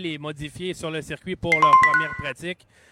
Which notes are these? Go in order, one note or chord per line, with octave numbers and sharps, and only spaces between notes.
C7
C6
C6
B6
F#6